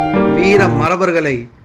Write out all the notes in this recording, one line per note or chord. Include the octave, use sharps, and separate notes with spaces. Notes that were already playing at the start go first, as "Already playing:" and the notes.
Already playing: D#3 F5 G5
G3 A#3
A#2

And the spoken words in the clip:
வீர மரபர்களை